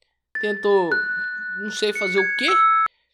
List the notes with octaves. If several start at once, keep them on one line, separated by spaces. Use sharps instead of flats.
A6
F#6
C#7
G#6
E6